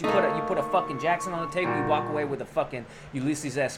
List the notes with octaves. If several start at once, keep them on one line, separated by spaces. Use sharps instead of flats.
A3 A#3 D#4 C#6
A#2 G3 F#4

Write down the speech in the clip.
You put a you put a fucking Jackson on the table, you walk away with a fucking Ulysses S.